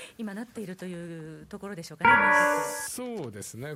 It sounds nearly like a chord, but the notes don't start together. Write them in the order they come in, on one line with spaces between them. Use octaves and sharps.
A#4 B4 C#5 D4